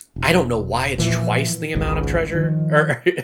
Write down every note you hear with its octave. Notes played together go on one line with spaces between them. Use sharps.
E1
A#2 E3 F3
G#1 C#2 G#2
D#3 F3